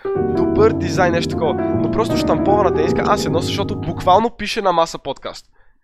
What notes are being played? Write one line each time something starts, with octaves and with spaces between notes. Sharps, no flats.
G4
F1 D#2 D#3 G3 F#4
E4
F#1 F2 D3
F1 D#2 D#3 G3
F#2 D#3 F#3 A3 F4
F#4
E4
A#1 A#2 F3 G#3
E1 D2 D3 F#3 A#3 D#4
D4
E4
E1 E2 B2 F#4
G4
G#4
D2 C3 E3 G3 A#3
G#1 F#2 D#3 F#3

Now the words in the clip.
Добър дизайн, нещо такова. Но просто штампована тениска аз я нося, защото буквално пише на маса подкаст.